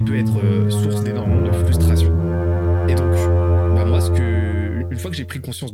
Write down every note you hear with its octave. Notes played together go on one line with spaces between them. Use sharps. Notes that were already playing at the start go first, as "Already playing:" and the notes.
Already playing: A2
G#2
F2
E2
F2